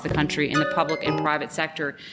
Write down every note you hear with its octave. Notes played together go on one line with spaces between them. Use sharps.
F#3
C#5 D5 D#6 F#6 A6
G#6 C7
D#3 G4 G#5 A5 B5 D#6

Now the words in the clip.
the country in the public and private sector